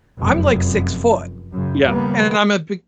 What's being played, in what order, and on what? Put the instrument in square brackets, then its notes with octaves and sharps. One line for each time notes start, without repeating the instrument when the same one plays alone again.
[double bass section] F1 F#2
F#2 C#3
D#2 C#3 G3 A#3 B3